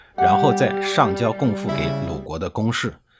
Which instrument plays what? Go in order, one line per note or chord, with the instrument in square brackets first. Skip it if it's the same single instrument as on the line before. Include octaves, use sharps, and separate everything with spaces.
[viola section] G3 [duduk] G4 [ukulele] F#5
[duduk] C#3 [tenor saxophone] E4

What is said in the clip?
然后再上交贡赋给鲁国的公室。